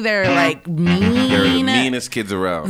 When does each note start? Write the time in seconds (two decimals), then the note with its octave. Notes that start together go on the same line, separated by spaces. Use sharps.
0.24 B2
0.28 C#3
0.87 F2
1.01 F#2
1.15 G#2
1.29 F#2
1.44 F2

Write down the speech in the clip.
They're like mean. They're the meanest kids around.